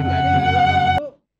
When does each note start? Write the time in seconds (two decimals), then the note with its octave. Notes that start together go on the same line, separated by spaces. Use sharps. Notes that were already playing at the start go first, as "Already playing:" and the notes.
Already playing: F#1 F2 C#3 F#5
0.33 F#3